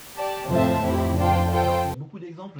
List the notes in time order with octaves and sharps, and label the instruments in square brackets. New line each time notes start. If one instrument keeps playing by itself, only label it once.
[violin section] G4 D5 A5
[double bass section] F2 A2 [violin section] C4 F4 C5 E5 A5
[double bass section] F2 [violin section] C4 E4 G4
[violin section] D4 F4 C5 G5
F4 A4 C5 G5